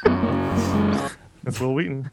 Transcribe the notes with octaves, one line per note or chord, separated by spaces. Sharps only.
F#2 B3
A#3
C#3
F#2
A#3
C#3 G#3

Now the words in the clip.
That's Wil Wheaton.